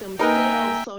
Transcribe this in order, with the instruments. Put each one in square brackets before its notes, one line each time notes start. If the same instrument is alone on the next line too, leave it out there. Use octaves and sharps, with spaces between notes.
[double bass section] A#3 [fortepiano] D#4 A#4 B4 [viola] E5 G5 [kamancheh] G#5 A#5